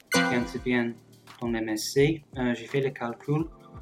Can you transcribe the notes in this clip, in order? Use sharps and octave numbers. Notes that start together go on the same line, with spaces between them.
F3 C4 B4 D6 F#6 C7